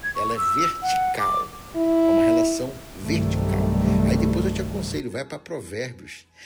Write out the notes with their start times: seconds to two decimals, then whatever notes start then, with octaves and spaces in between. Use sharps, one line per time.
0.03 G#6
0.15 C#6
0.37 E6
0.82 F#5
1.19 D6
1.76 E4
3.02 B1 G2 C3 D#3 G3 A3